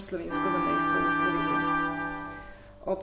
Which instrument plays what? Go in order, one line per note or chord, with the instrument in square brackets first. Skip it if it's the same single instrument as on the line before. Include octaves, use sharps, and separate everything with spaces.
[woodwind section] E3 D4 G4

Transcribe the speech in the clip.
Slovensko zamejstvo in Slovenija. Ob